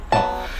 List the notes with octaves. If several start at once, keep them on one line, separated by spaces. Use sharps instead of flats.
F#3 B3 A5